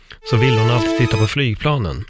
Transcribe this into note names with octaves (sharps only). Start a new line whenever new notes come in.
A4
E4
D#6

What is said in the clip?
så ville hon alltid titta på flygplanen.